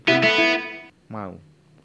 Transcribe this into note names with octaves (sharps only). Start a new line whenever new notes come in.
B3 E4
A3 B3
E4